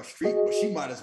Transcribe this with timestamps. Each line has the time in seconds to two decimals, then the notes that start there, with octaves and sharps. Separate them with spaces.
0.24 F#4 G#4 D#5